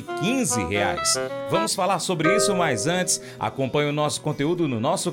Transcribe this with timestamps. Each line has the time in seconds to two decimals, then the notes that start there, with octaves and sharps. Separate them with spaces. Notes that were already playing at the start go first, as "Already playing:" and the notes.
0.08 F4
0.51 B3
0.74 F3
0.97 E5
1.15 C3
1.29 C#4
1.54 E4
2.24 G4 C5 D#5 D#6 G6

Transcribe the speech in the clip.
15 reais. Vamos falar sobre isso, mas antes, acompanhe o nosso conteúdo no nosso